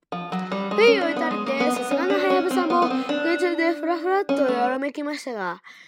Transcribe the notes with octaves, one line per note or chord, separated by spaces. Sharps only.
F3
F#3
G3
G#3
C#4
D4
B3
G#3
A#3
B3
B3
C#4
D4
C#4
C4
B3
B3
C4
D4
C#4
A3